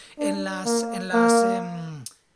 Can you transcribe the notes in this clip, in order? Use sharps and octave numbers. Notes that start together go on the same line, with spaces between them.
D4
A#3
A#3